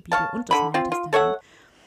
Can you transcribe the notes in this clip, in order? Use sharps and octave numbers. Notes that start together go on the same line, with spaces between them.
C#5 F5 A5
D3 B5
C4 F4
F4
A4 C#5 E5 F#5